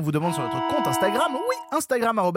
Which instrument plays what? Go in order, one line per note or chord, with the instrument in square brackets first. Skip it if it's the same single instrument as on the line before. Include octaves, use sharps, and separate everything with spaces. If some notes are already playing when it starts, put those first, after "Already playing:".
[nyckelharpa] E4 F#5 [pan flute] A#5